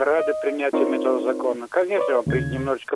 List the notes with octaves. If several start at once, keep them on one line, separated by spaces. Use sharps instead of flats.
D#5
C4 D#4 F4 A#4 C5 C#5
B4 C#5 D5
D#2 C#3 G#6